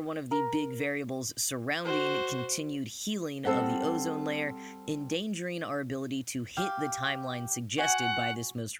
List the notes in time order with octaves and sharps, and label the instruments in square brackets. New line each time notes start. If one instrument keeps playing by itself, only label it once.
[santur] A#4
[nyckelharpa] F#4 C5
[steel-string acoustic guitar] G3 C4 A4 C5 F#5
[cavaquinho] G4 F5
[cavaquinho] F#4 G#5 [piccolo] F#5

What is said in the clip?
one of the big variables surrounding continued healing of the ozone layer, endangering our ability to hit the timeline suggested by this most